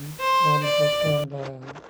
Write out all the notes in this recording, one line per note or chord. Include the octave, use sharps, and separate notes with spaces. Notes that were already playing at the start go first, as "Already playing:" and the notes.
C5
D5